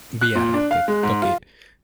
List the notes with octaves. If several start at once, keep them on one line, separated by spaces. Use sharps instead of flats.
F#6
A#2
D4
F5
G#3
G#2
F4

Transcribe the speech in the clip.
vierähti. Et toki